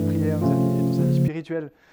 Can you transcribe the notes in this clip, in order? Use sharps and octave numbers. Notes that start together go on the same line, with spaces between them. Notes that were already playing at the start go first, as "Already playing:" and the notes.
Already playing: G2 E3 A3 D4
C3 F3 A3 C#4 F4
C#3 F3 A#3